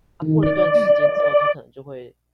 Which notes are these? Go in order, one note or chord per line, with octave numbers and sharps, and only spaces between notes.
D#3
D5
D5